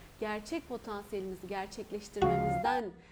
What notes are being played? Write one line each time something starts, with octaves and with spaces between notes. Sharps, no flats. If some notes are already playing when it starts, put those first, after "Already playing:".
D2 C#3 F3 F#4 F5
G5 A5